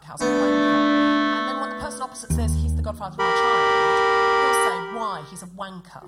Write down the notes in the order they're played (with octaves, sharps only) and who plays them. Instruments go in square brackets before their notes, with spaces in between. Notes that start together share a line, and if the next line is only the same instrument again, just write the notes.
[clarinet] A3 [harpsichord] B3 [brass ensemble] D4
[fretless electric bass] D#2
[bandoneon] G4 A#4 B5